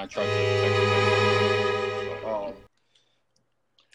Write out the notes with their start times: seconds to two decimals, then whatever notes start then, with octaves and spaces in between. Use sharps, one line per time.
0.16 G#2 G#3 G4 G#4 B4 D#5